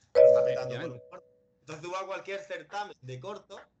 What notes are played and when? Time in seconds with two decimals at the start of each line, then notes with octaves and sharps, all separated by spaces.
0.15 B4 C#5 D#5